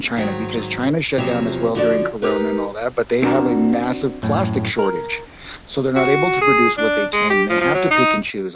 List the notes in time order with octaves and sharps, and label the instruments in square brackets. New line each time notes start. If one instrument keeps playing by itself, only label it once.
[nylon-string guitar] G#2 D#3 F#3
E2 C3 F3 F#3
D3 F3 F#4 A4 D5
D#4 G4 A#4 B4
[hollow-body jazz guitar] C4 D4 F#4 A#4
F#2 A2
A#4
[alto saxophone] F#4
G#4
D4
G#3
G4
F3
F3
F#3
D#4